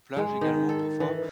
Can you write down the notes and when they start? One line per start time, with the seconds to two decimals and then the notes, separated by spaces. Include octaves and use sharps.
0.17 G#3
0.41 D#3
0.69 A4
1.00 E3